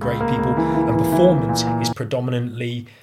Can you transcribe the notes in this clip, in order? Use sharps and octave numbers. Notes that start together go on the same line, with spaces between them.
C#2
A#3
C#2
E3
E3
E3
E3
E3
A#2
A#2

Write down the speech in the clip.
great people. And performance is predominantly